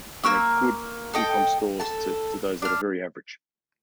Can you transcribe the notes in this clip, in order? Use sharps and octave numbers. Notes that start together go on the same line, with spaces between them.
A#3 A#4 C#6 E6
A4 D#5 G5
A4 A5
D4 F6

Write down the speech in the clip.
you know good e-com stores to, to those that are very average.